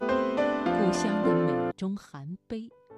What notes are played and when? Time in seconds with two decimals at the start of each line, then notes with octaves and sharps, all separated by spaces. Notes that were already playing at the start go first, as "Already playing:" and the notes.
Already playing: A3 B3 E4 G4 B4
0.09 C4 C5
0.37 D4 D5
0.66 F3 F4
0.94 D4 D5
1.23 C4 F4 A4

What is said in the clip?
故乡的美中含悲。